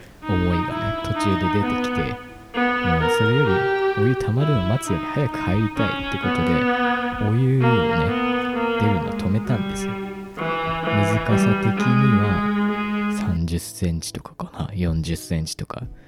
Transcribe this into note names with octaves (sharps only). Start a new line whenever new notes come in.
D#4
E4
D#4
B3
B3
A#4
G4
E4
D#4
D#4
C#4
B3
A#3
B3
A#3
G#3
G3
E3
E3
G3
G#3
G#3
G#3